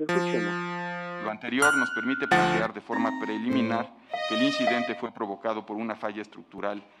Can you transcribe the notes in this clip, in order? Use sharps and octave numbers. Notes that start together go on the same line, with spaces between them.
F3
F6 F#6
D2 F3 F#5 A6
C4 D#4 A#5
A2 C5
D#5 F5
F5